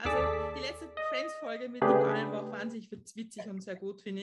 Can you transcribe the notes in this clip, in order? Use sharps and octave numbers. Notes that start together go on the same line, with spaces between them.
D#2 G#4 A4 D5 A5 B6
D#5
C#3 A3 D4 G4 G#4 B4